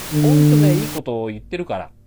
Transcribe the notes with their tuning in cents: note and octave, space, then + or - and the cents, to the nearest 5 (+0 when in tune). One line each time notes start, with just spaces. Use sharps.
D3 +25